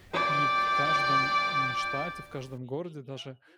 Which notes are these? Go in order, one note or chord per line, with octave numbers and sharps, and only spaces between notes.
D5 G5